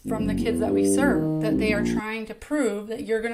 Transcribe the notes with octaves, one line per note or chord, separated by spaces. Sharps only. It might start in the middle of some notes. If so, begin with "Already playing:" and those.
G#1
F#1
E2
G2
B1
D#3
C2
A#1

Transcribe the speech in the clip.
From the kids that we serve, that they are trying to prove that you're going